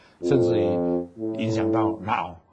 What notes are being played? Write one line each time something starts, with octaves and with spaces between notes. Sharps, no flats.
F2
A2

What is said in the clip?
甚至于影响到脑，